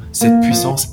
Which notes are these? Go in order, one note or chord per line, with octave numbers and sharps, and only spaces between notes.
A#3
F3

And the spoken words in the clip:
cette puissance,